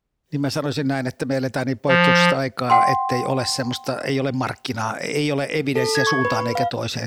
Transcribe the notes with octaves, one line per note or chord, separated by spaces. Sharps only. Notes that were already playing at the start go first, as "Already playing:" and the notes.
F3
F#5 G5 C6
A4
G#6
C#6
B4
F5